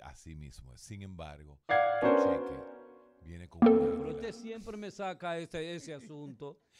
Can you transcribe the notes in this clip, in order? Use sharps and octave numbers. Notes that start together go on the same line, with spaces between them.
D5 F5 F#5 G#6 C7
B3 C#4 D4 F#4 A#4 C5
A#3 C4 A4